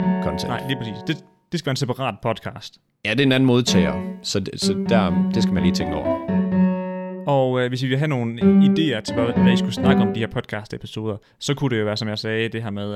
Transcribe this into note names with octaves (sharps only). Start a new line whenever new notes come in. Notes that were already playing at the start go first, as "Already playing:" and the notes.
Already playing: F#3 A3
F#3 A3
G3
F#3
F#3
F#3
F#3 A3
D4 F#4
D4
C4 E4
F#3 A3
F#3
G3
D4
C4
B3
F#3 A3
C4
G3 B3